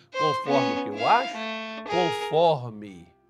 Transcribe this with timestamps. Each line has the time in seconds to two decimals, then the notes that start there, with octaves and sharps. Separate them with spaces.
0.13 C5 C6
0.45 B3 C#4
0.94 E4 F5
1.33 A3
1.87 G#4 A#4